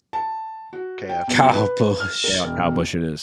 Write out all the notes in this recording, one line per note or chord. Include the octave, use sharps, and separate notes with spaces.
A5
F#4
G5
B1
B4
F6
A#4
E1
B2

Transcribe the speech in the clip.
KF. Kyle Busch. Yeah, Kyle Busch it is.